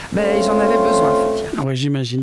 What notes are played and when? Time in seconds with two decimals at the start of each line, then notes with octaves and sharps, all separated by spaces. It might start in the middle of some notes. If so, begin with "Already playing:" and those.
0.16 A3 C4 C#4 F4